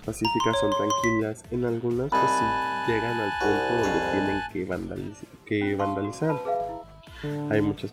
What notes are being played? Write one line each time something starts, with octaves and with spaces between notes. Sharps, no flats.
A#5
C6
C#5
C6
C6
B6
C2 D#4 G#5 A5 B5 F#6
C2 F#4
F2 C#5
C#4 F4
F5 A5 C6 C#6
F#4
B4 A5 B5
G#4 B4 E5 F5
E4
D3